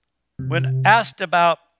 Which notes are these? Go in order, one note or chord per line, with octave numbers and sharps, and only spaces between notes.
C3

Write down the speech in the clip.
When asked about